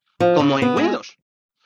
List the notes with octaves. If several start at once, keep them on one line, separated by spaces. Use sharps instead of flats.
F3
C#3
B3
G#3